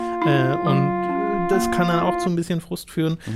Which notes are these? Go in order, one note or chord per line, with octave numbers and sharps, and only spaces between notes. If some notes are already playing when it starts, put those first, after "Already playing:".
Already playing: A#3 F4
E4
F#3
C#4
A#3
E4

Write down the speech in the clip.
Äh, und äh, das kann dann auch zu ein bisschen Frust führen.